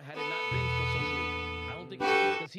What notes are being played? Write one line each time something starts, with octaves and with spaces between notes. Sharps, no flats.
B3 A4
E2 B2
E2 A#2 D4
D4 F#4 G4 A4 B4